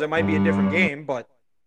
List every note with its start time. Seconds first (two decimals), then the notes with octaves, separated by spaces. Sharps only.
0.17 G2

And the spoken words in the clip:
It might be a different game, but